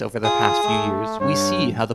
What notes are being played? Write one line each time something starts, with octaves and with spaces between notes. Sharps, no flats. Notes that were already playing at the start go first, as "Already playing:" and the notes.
F4 G#4
A3
G2 C#5